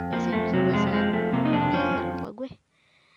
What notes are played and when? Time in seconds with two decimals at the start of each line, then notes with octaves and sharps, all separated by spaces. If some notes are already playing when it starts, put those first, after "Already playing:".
Already playing: F2
0.13 F3 A#3
0.33 F2 A3
0.54 C3 F#3
0.73 F2 G#3
0.87 G3
0.93 F3 G#3
1.13 F2 A3
1.33 C3 A#3
1.45 D#4
1.53 F2 D4
1.73 F3 C#4
1.94 F2